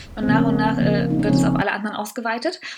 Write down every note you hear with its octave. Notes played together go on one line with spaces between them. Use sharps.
C4
C#3 F3 A#3 C#4
C#3 F3 A#3
D#4
C#4
C#3 F3 G#3 C4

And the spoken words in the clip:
und nach und nach äh, wird es auf alle anderen ausgeweitet.